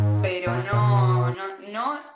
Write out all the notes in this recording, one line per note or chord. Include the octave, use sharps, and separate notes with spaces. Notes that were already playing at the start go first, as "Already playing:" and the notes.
Already playing: G#2
A#2
B2
A#2
B2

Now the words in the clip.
pero no, no, no